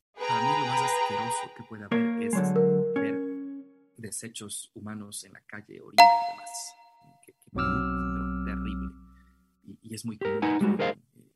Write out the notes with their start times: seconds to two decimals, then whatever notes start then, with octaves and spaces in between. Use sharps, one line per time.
0.19 G#4 B4 G5 A#5
1.92 A#3 A#4 C#5
2.33 D3 F#3 G#3
2.56 A#4
2.96 C#4
5.98 F5 A#5
7.55 B1 F#3 C4 D6 E6 F6
10.21 G4 A#4
10.42 D#4 B4 F#5 G#5
10.61 G3 G#3 F#4
10.79 G#4 A#4 C5 D#5 F5